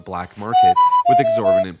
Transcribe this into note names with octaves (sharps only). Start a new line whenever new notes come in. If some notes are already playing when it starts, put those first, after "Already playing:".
F#5
B5
B5
F5
E5
E5